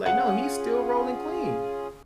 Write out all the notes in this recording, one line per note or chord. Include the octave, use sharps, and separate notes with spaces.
C#4 F4 G#4 F#5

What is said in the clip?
Like no, he's still rolling clean.